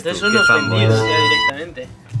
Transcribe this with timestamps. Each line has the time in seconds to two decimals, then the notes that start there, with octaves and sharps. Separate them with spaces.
0.21 F6
0.60 A2
1.00 B5